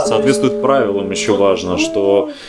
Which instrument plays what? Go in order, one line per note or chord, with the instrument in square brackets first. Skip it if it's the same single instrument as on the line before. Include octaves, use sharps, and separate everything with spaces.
[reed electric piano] A3 G#4 D5